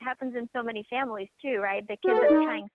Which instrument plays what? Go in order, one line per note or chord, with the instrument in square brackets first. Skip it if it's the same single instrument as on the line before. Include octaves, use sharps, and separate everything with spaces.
[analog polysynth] F#4
A4
B4
D5
D#4